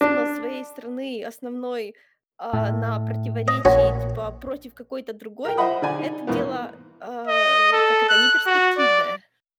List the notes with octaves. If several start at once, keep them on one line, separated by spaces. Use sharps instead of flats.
D4
A2
D#5
A#1 C#4 F#4
A#4 G5
C5 D#5 E5 F#5 B5 D#6
D3 D5 G#5
D#4
E2 G#2 A#3 B3
D#5
A4
F#6
F#4
D5